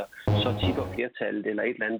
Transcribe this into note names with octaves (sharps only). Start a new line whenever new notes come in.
G#2
F#2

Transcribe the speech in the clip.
sig, så tipper flertallet eller et eller andet.